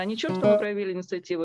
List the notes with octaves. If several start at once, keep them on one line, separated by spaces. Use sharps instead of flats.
F#3
G#3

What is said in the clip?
А ничего, что мы проявили инициативу.